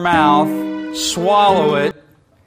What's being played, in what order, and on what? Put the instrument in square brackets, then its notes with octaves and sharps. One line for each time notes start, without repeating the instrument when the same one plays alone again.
[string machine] G3 [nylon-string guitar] D#4
[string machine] B4
A3 A4 A6
[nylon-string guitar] G3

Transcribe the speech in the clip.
mouth, swallow it,